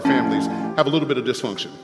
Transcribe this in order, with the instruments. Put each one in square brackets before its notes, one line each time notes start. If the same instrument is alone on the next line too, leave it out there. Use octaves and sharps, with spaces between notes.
[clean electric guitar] A2 F3 A5 [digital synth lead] C#4